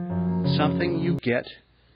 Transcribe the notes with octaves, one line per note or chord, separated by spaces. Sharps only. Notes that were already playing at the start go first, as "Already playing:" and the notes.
Already playing: F3
F#2
A#3
C#3
C#3
E1
E3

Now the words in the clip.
Something you get